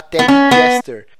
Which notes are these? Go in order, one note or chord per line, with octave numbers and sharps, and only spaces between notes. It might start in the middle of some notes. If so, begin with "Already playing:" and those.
B3
C#4
B3